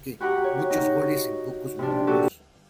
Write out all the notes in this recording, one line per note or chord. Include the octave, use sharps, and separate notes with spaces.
F#4 G4 F#5 A#5
C#5
D#4 F#4
C3 F3 D4
A#2 F#4 G4 A4